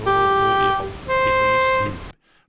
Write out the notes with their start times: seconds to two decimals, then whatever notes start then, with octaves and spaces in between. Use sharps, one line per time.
0.06 G4
1.08 C5